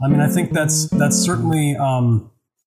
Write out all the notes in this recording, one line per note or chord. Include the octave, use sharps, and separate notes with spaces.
F#3 A3 C4
D#3
F#3 A3 C4
A#2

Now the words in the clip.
I mean, I think that's that's certainly um,